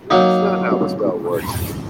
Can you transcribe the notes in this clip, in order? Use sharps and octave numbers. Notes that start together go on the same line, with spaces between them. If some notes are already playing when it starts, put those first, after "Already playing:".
F#3 A#3 D#4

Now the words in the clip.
That's not how the spell works.